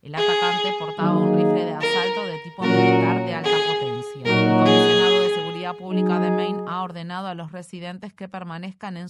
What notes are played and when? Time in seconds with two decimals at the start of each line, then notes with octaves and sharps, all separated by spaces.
0.17 G#4
0.99 D#3 F#3 A#3 D#4 G#4
1.80 A#4
2.61 A#2 F#3 C#4 F#4 A#4
3.44 G#4
4.25 A#2 F#3 D#4 F#4 A#4
4.65 G#4
5.88 F#3 D#4 G#4